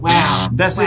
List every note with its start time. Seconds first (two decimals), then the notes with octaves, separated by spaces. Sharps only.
0.09 C3
0.15 D3
0.20 F#2